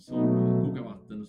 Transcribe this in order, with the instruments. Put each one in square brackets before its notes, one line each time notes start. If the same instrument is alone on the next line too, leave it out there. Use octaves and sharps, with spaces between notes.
[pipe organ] B2 F#3 A3 B3 D#4